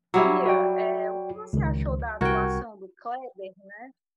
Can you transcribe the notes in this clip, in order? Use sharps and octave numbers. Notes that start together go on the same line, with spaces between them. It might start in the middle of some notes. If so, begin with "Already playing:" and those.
F#3 G3 E4
F#4 D5 G5
C#2 D#3
C2 F#4 A#4 G5 G#6